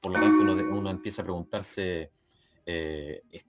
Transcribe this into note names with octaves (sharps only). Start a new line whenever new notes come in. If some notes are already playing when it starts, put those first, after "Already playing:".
A3 D#4 F#4 C#6